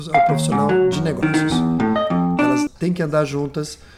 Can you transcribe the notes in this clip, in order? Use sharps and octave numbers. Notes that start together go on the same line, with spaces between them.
F5
D#2
G#2
F#3
F#2
D#3
D#3
E2
A2
D#5
F2
D4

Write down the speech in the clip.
profissional de negócios. Elas têm que andar juntas,